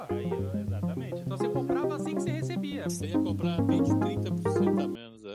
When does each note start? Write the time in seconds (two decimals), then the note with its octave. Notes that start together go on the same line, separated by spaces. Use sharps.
0.09 G2 F4 G#4
0.25 F3
0.31 G4 A#4
0.39 G2
0.54 G#3
0.68 G2
0.83 F3
0.97 C3
1.12 F3
1.27 C3
1.40 G#3 F4 G#4
1.55 C3 C#4 F4
1.69 F3 C#4 F4
1.83 C3 D#4 G4
1.99 G3
2.06 D#4 G4
2.13 G3 C#4 F4
2.28 C3
2.42 C3
2.56 G3
2.72 G2
2.86 F3
3.00 G2
3.14 G#3 C4 D#4
3.29 G2
3.43 F3
3.58 G#2 A#3 C#4
3.69 C4 D#4
3.73 F3
3.79 A#3 C#4
3.87 G#2 C4 D#4
4.01 G#3 F4 G#4
4.17 G#2
4.31 F3
4.45 G#2 G4 A#4
4.56 F4 G#4
4.60 G3
4.66 D#4 G4
4.73 G3 C#4 F4